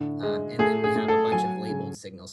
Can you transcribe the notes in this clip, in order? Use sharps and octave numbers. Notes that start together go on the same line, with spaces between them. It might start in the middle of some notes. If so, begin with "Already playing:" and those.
Already playing: A2 D3
G#3
A3 G#4
G#4
A3
A4
F#3 G#5
C#3